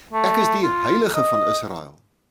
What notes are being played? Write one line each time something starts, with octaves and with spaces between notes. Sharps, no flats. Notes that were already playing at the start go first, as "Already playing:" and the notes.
A3
F4
D#5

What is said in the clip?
ek is die heilige van Israel.